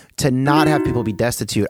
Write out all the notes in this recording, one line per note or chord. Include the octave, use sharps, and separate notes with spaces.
D#4
F#4
E4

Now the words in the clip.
to not have people be destitute.